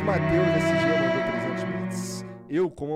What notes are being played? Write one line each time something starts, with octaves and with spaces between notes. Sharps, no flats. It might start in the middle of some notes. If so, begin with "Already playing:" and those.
Already playing: F#2 D#3 F#3
E4
A#2 F#3